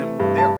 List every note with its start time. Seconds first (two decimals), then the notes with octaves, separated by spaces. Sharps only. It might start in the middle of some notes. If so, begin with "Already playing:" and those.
Already playing: C3 E3 A3
0.20 G2
0.38 A5